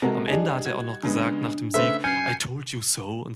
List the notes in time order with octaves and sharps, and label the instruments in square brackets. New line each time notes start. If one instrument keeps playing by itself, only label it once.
[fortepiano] C3 F#4 A#4 [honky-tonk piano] G#3 A4
[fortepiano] G3 D#4 [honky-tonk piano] D4 G#4
[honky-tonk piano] F#4 G#6
[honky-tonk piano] C#3 G#3 B3 [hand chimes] D4
[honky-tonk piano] C#3 A3 [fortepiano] B4 C5 [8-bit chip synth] E5
[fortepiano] F#2 F6 [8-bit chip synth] G#5 C7 [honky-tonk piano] G6 [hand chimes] C#7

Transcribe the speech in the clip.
Am Ende hat er auch noch gesagt, nach dem Sieg, I told you so und